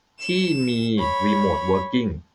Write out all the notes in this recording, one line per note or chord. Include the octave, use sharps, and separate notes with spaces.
E7
C#5 B5